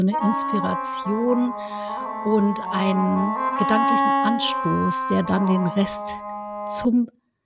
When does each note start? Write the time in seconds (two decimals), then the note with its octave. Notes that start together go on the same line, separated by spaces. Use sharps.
0.12 D#4
0.20 C#4
0.62 C4
1.05 A3
1.26 G#3
1.46 G#3
1.68 G#3
1.88 A3
1.97 C4
2.06 A3
2.63 F#3
2.72 G#3
2.94 G#3
3.15 A3
3.36 C4
3.51 C4
3.56 C#4
4.41 C4
5.25 A3
5.35 G#3
5.44 F#3
5.53 G#3
6.10 G#3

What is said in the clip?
eine Inspiration und einen gedanklichen Anstoß, der dann den Rest zum